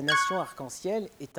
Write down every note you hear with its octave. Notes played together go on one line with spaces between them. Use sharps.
C#6 F#6 G#6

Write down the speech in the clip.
nation arc-en-ciel est